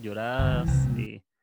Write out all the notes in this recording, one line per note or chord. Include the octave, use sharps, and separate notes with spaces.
G1
E3
C2
A#2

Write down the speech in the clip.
lloradas, eh,